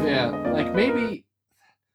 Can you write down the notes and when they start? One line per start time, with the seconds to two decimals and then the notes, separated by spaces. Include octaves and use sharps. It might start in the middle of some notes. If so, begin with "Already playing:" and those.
Already playing: F2 D3 G#3 B3 D#5
0.33 D#5
0.45 F2 F3 A#3 D5
0.59 D#5
0.74 B4
0.89 A#4